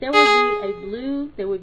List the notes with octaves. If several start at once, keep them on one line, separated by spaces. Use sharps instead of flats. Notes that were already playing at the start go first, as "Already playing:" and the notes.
G#4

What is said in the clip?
there would be a blue, there would